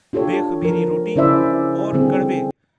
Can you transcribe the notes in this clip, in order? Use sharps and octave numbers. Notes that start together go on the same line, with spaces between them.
D4 F4 G4 A4 C#5
F3 A#4
C#3 C#4 E4 C5 D5 E5
D3 G3 C4 G#4